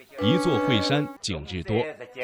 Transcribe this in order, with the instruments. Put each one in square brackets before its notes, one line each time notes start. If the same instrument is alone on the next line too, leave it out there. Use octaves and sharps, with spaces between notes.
[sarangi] C#4 [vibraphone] D4 B4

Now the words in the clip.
一座惠山景致多。